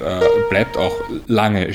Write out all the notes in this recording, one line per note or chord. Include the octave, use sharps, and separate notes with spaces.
A#4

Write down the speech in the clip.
äh, bleibt auch lange